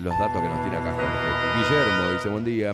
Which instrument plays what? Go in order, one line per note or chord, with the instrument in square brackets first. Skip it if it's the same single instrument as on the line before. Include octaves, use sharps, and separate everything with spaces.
[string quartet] E2 B2 E3 [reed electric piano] A5
[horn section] A#4 B4 D#5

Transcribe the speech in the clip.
los datos que nos tira acá Jorge. Guillermo dice, buen día,